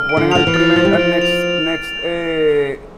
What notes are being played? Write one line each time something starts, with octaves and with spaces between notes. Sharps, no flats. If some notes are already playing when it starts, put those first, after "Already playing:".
Already playing: F6
D7
D3
D3 F7
E3
A6
F3 F6
G3
F3
D7
F7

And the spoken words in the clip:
ponen al primer, al next, next, eh,